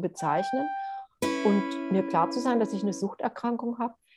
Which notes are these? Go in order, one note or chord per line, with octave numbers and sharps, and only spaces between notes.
G5
C#4 E4 B4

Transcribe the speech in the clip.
bezeichnen und mir klar zu sein, dass ich eine Suchterkrankung habe,